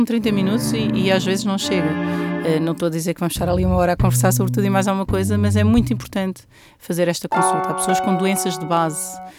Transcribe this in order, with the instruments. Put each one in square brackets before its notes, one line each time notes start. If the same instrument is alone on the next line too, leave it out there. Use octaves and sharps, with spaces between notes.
[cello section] D2 B2 D3 A3
F2 D4 F4 G#4
[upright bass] C#2 F#2
B2
G2
B2
[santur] F#3 F5 A5
F#5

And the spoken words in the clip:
de 30 minutos e, e às vezes não chega. Eh, não estou a dizer que vamos estar ali uma hora a conversar sobre tudo e mais alguma coisa, mas é muito importante fazer esta consulta. Há pessoas com doenças de base